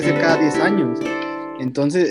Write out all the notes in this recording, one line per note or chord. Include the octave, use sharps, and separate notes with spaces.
D3 G3 C4 A4
B4
F#4 A4
E4 G4
A4 C5 D5